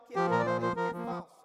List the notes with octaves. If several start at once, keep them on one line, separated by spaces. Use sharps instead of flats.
F3 G4
A#2 A#4
D5
F3 C5
F3 C5
F3 A#4
F3 A#3
F3